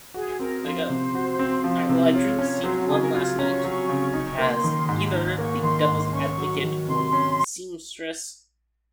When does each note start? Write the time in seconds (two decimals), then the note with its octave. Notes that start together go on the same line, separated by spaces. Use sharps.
0.14 F#4 G#4
0.39 C4 A#4
0.64 F3 C5
0.89 C3
1.15 F#4
1.39 C4
1.64 F3
1.89 C3
2.14 F4 C#5
2.39 C#4
2.64 F#3 C5
2.76 F#4
2.88 C#3 G#4
3.02 A#4
3.14 F4 C#5
3.26 C#5
3.38 C#4 A#5
3.51 C#6
3.64 F#3
3.89 C#3
4.13 D#4 C#6
4.38 A#3 C6
4.64 D#3
4.89 G#2
5.13 D#4 A#5
5.38 A#3 C#6
5.63 D#3 C6
5.88 G#2
6.13 C#4 C#6
6.38 F#3
6.63 D#3
6.88 C3 C6
7.13 C#4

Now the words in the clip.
There you go. Alright, well, I dreamed seat one last night as either the Devil's Advocate or the Seamstress.